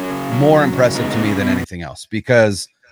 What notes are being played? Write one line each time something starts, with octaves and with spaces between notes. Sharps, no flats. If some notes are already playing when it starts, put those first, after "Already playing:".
Already playing: F#3 C#4
C#3
F#3
F#3
C#3
G#3 B3 D#4
B2 B3 D#4
C#4
B2
B3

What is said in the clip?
more impressive to me than anything else because